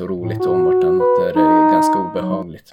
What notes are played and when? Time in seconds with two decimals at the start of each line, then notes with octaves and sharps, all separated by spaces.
0.20 A2
0.40 F#4
1.00 B4
1.36 D#4
2.21 F#3